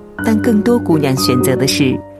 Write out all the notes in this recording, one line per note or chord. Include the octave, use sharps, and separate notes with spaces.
G2 F#6
F#3
G2
F#3
G2 D#6
F#3
G2